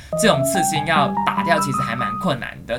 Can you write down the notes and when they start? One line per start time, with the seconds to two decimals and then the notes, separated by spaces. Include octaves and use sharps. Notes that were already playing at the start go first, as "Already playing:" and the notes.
0.13 E3 D#5
0.33 C#4 E5
0.55 G3 G5
0.75 C#3 G#5
0.95 G3 G#5
1.17 G3 A#5
1.37 G3 B5
1.58 C#3 E6
1.74 D#6
1.79 G3 E6
1.99 G3 D#6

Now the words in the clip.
这种刺青要打掉其实还蛮困难的。